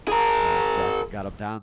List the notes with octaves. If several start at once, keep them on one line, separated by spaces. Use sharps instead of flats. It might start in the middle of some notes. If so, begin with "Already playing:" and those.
G#4 A#4